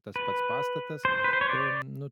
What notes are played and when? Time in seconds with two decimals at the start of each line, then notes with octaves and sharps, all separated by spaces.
0.16 B4
1.05 C5
1.24 B4
1.33 C5
1.41 C#5
1.49 D5